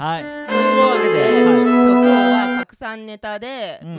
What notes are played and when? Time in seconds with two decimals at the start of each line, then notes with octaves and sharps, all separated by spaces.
0.17 D4
0.47 A3 D4 C5
0.91 F#4 G#4 A4
1.27 B3
1.64 E5
2.02 F5 G5